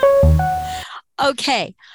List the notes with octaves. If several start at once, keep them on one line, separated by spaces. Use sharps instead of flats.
C#5
D#2
F#5